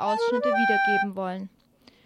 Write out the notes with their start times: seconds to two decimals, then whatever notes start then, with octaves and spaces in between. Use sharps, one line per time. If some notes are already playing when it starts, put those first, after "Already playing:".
0.06 A5
0.18 A#4
0.30 B4
0.42 D5
0.54 G5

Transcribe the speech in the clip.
Ausschnitte wiedergeben wollen.